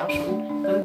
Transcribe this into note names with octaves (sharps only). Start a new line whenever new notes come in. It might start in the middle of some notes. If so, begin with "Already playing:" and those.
Already playing: D5
D4
A3
D4
D5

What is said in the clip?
auch schon beim